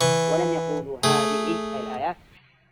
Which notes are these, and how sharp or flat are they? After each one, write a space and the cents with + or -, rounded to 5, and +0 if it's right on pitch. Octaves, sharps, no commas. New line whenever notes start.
E3 +0 C#6 +0
A3 +0 G#4 +0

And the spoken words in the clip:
ولم يقولوا هذه الآيات